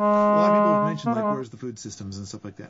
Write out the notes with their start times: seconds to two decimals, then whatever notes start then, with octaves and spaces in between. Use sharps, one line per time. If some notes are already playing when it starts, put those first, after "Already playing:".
Already playing: G#3
1.05 A#3
1.14 A3
1.23 G#3